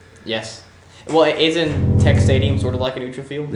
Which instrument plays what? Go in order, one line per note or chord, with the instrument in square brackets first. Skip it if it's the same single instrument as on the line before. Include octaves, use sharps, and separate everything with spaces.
[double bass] F1 G#2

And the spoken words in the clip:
Yes. Well, isn't Tech Stadium sort of like a neutral field?